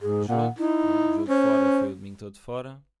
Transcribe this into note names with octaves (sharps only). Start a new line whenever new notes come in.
G#2 G#4
A#2 F#5
D#4 E4
C#4 C5